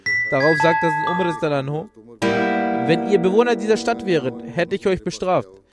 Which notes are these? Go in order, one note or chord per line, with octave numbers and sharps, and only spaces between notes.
B6
G#6
A5
D6
G3 A#3 B3 E4